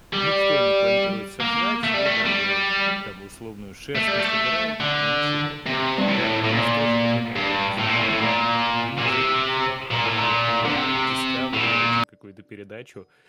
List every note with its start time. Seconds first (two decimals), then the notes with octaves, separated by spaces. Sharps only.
0.13 G3
1.40 A#3
1.83 A3
1.94 G3
2.06 A3
2.26 G3
3.95 A3
4.08 G3
4.19 A3
4.80 D3
5.66 C3
5.98 G2
6.08 A2
6.44 A2
6.51 A#2
7.36 G2
7.79 A2
7.89 A#2
8.00 A2
8.10 A2
8.21 A#2
8.98 A#2
9.05 C3
9.91 A#2
10.05 A2
10.18 A#2
10.65 D3
10.76 C3
11.54 A2
11.60 A#2